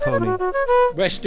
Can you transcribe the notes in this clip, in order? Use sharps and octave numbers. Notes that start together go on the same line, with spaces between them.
D5
C#5
F4
F#4
F#4
C#5
B4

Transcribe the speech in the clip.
pony? Best